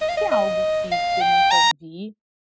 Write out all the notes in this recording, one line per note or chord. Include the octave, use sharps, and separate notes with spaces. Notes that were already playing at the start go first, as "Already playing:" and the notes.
D#5
F5
D#5
D#5
F5
G5
A#5